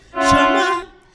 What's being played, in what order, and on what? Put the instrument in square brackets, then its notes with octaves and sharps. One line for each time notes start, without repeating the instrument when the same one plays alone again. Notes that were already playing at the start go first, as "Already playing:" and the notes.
[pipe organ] C#4 E5 F#5 [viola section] F4